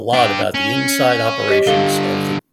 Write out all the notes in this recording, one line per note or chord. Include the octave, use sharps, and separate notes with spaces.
D4 G4
C#4
G4 D#5 B6
G2 D3 A4 F5 G7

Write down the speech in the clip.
lot about the inside operations of the,